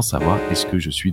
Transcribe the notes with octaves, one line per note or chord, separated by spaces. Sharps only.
A2 F#3 G#3 D4 D#4